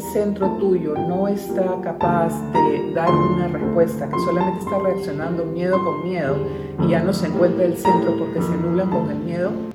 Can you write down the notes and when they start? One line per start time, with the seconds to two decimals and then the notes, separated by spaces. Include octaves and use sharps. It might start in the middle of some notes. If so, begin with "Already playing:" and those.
Already playing: E2 E3 G3 A#5
0.42 C2 A#2 A3 C4 A5
0.96 C2 C3 F3 G5
1.48 A#2 G3 A#3
2.01 D2 D3 A3 A5
2.54 A#2 G3 A#3 A#5
3.07 E2 D3 F3 A3 C6
3.61 D2 D3 A3 C4
4.13 F2 C3 F3 A#3 C6
4.40 A5
4.66 C2 C3 G3 C6
5.20 C2 C3 E3 G3 C4
5.73 A#2 G3 C4 C6
6.26 E2 D3 G3 C4
6.78 F2 D3 A3 C4
7.33 A2 G3 A#3
7.85 A2 G3 A#3 A#5
8.38 F2 E3 A#3
8.91 G2 D3 A3 C4 A5
9.45 A#2 A3 C4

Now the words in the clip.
centro tuyo no está capaz de dar una respuesta, que solamente está reaccionando miedo con miedo y ya no se encuentra el centro porque se nulan con el miedo,